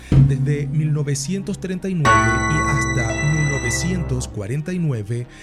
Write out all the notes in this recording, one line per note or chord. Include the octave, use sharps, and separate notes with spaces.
C#3 B3
C2 A2 C#6 F#6 B6
E5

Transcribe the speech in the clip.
Desde 1939 y hasta 1949,